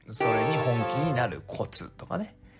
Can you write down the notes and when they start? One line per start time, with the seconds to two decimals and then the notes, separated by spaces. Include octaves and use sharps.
0.20 D#3 G4 A4 C#5 A5
0.80 F3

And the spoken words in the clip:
それに本気になるコツとかね。